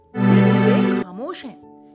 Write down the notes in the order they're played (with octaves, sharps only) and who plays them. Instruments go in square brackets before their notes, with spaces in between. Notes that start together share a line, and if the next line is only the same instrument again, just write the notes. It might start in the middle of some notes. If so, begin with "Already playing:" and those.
[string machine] B2 G3 B3 A4